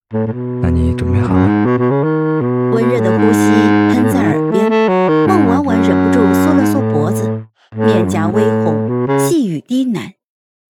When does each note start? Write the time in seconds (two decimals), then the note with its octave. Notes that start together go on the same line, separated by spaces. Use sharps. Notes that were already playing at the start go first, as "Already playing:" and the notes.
0.13 A2
0.27 A2
0.33 B2
1.27 F#2
1.47 G#2
1.66 B2
1.78 B2
1.91 C#3
2.03 D#3
2.41 B2
2.79 B2
2.98 A2
3.18 G#2
3.94 G#2
4.04 A2
4.12 F#2
4.22 G#2
4.32 D#3
4.51 A3
4.69 A3
4.88 F#3
5.09 D#3
5.27 G#2
5.46 F#2
5.67 F#2
6.60 G#2
6.79 A2
7.75 A2
8.04 F#2
8.13 G#2
8.31 A2
8.89 B2
9.08 C#3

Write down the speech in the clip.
那你准备好了？温热的呼吸喷在耳边，孟婉婉忍不住缩了缩脖子，面颊微红，细语低喃